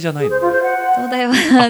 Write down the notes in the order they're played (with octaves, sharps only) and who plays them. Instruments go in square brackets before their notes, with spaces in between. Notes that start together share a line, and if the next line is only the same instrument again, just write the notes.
[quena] G#4
C5
F4
C5
F#5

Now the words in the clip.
じゃないのね、東大は